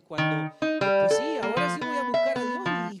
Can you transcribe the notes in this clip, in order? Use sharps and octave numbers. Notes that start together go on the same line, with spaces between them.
D#3
D#4
G3
A4
A#3
F3
B3
E5
B3
F3